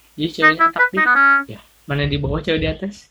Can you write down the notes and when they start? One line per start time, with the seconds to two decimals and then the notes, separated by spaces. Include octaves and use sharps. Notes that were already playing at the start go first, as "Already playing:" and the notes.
0.43 D#4
0.60 E4
0.79 B4
0.97 D#4
1.06 B3
1.15 C#4